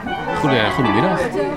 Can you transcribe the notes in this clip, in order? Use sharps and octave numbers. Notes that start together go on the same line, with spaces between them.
F#5 G5
C#4 B4 G5 A5
C#5 E5 F#5 G5 D#6
F#4 B5 C6
D#4 E4 G#5 A5 B5 D6
G4 G#5